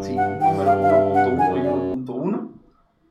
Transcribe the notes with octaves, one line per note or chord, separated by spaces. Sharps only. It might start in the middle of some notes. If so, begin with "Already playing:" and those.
Already playing: G2
F#5
G#2
G2 G5
F5
F5
E5
F#5
F2
F#2 G#5
D5